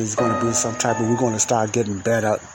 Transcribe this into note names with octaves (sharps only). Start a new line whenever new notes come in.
E2 B2 D#5
A5